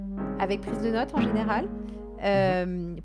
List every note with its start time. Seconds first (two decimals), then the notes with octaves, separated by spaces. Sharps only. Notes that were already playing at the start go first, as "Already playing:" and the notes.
Already playing: G3
0.17 C3 D#3 G#3 C#4
0.67 C3 D#3 G#3 C#4
1.16 A#1 A2 E3 G#3 A#3